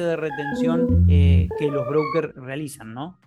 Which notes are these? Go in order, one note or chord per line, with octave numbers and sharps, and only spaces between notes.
G#5
B3
B3
F2
A4
D5
C#6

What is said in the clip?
de retención eh, que los brokers realizan, ¿no?